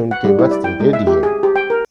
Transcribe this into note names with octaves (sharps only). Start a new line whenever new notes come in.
F#5
G3
E4
D5
G5
G#3
E5
G4
G#4
G4
G5
A#4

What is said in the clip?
उनके वस्त्र दे दिए।